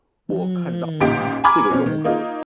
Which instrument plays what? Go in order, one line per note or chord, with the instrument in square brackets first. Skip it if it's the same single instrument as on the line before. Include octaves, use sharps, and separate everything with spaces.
[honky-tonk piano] A1 A#2 D#4 G4 D7
G#5 A#5 B5 D6 F6 G#6
B2 C4 C#4
D#3
A#3 D#4 F4